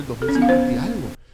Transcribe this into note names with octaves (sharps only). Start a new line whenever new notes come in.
A4
C#4
B3
F5
C5